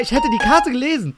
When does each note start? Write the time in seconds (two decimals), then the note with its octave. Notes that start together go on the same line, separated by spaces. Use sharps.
0.16 A#5
0.40 G#5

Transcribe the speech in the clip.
ich hätte die Karte gelesen.